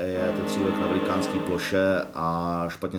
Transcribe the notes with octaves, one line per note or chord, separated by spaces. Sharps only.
D#3 G#3 C4 D4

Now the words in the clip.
je tetřívek na velikánské ploše a špatně